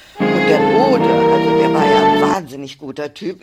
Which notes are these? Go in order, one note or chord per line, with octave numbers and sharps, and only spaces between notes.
F#2 D#3 G#3 C4 F4 G#4
A4
E3 G3 A#3 A#4
G2 D3 F#3 A3 A4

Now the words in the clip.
Und der Bode, also der war ja ein wahnsinnig guter Typ.